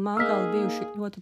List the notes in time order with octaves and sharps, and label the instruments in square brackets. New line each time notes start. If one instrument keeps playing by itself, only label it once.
[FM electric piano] A#3 D#4 F5 [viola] G#4 [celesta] E6 F6 B6